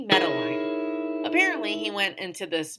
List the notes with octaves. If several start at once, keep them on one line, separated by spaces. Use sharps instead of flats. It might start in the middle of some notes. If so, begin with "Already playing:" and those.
D#4 E4 G#4 A#4 C#5